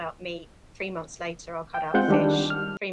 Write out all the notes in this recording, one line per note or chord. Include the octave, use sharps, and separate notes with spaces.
G5
G#3 C4 F4 F#5 G6
D#3 G3 D4
F6